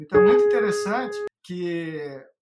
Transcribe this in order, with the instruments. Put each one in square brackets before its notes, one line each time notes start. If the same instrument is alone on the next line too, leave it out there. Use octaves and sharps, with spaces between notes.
[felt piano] G#4